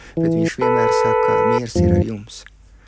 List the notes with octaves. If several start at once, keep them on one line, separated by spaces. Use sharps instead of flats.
E3
A4 B4
E2 G2 F3